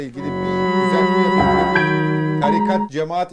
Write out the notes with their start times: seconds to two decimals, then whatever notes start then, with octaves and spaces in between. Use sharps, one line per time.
0.20 F#1 F#3 B5
0.67 G3
1.38 C#2 F#4
1.75 D#3 G6 G#6 D7
2.43 G#3 A#5